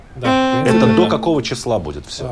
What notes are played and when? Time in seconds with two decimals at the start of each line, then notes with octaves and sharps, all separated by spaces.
0.24 C4
0.66 A3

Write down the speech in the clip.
Да, в принципе, это до да. какого числа будет все?